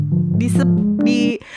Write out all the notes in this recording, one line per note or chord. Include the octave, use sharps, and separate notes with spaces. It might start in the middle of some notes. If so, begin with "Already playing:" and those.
Already playing: G#2 D3
F3
G#2
F3
G#3
D4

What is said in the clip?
di di